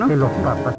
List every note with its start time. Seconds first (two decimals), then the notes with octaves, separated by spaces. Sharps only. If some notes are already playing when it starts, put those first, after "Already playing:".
0.20 G#2 D#3 G#3 C#4
0.33 F2
0.46 G#2
0.57 C#3